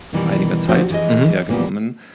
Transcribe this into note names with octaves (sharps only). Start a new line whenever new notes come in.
B2 D#3 E3 G3
F3 C4 D4 F#4 G4 C5
E3 G#4 D#5
A#2 E3 A#3 B3 G4